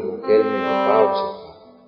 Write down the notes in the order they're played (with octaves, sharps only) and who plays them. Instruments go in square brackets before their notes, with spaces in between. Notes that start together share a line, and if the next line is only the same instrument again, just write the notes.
[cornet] C4
[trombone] G3